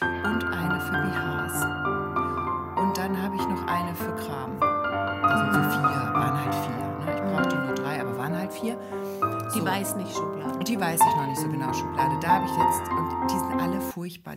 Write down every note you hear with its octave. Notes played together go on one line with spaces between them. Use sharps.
F2 G6
F6
F2
F6
D3
F6
D3 G6
F6
F2
F6
D3
F6
G3 D6
F2 D6
D6
F2 C6
G3 A#5
G3
F2
G2 C6
A3
A3
D4 D6
F6
G2
F6
G2 D#6
F6
D3 F6
G2 D#6
D3 D6
G2
G2
D4
C4 F6
G3
G3
D#4
G3
G3
A2 D#6
C4
D#4
G3 C6
C4
G3
A5
A3 A#5
D#3
F2
D#3 A#5
C4 A5
F2 A#5
F2 C6
C4
C4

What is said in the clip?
und eine für BHs. Und dann habe ich noch eine für Kram. Da sind so mhm. vier, waren halt vier. Ne? Ich brauchte mhm. nur drei, aber waren halt vier. Die so. weiß nicht Schublade. Die weiß ich noch nicht so genau Schublade. Da habe ich jetzt und die sind alle furchtbar.